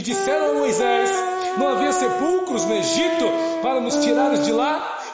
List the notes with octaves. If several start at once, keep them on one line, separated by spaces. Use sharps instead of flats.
G4
A4
G4
F#4
E4
D4